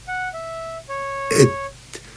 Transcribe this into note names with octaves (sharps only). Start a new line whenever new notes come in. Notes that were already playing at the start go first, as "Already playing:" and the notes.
F#5
E5
C#5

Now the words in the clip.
äh,